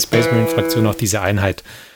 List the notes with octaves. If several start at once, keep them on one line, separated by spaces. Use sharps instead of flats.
E3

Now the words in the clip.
Space Marine Fraktion auch diese Einheit.